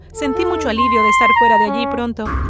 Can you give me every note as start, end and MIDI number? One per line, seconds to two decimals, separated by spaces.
0.15 0.67 69
0.79 1.35 84
1.36 1.66 82
1.67 1.98 61